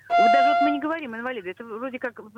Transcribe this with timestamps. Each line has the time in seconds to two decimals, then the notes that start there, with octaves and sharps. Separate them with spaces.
0.11 F5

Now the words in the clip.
Даже вот мы не говорим инвалиды, это вроде как